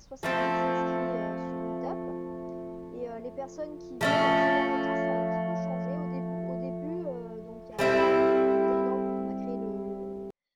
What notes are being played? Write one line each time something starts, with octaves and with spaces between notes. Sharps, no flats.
F3 A3 C4
F3 A3 C#4
G3 C4 E4 A4